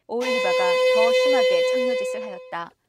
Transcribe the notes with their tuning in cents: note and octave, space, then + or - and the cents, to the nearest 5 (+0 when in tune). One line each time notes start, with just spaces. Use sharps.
C5 -45